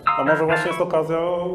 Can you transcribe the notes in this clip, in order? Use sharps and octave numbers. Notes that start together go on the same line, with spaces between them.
F5 A#5 C6 D#6 E6
F3 E4 D#5 F6 G6
D#3 E3 C5 F5 A5
E4 C#6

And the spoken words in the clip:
A może właśnie jest okazja